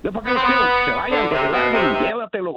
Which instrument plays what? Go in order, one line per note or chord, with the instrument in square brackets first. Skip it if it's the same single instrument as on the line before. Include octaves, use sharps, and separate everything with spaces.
[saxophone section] B3
C4
B3
D3
C3
B2
C3
C3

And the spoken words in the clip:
¿Yo para qué los quiero? Que se vayan, que se larguen, llévatelos.